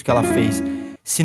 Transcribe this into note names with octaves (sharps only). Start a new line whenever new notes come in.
D#5
C#4
F4
E4
C#4